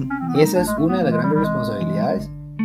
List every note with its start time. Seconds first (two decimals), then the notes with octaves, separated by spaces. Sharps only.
0.10 C#4
0.19 C4
0.28 B3
0.36 C4
0.44 D#4
0.55 D4
0.67 G#3
0.77 A3
0.88 B3
1.00 A#3
1.11 G#3
1.23 G3
1.34 G3
1.45 G#3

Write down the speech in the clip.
Esa es una de las grandes responsabilidades